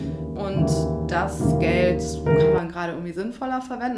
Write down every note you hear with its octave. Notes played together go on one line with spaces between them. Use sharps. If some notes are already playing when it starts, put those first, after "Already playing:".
Already playing: D#2 C#3 E3 A#3
D#2 C#3 E3 A#3
D#2 C#3 E3 A#3
D#2 C#3 E3 G#3 A#4